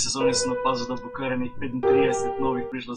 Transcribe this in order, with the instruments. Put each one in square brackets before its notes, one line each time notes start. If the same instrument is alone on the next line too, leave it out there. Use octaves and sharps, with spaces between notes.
[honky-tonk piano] B4
G4 A#4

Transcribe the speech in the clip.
sezoni sem opazil, da bo kar enih 35 novih prišlo